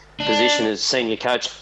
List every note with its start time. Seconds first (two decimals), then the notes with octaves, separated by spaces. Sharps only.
0.20 D4